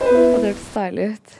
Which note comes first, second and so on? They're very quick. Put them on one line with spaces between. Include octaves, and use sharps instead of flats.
C5 B4 B3 E4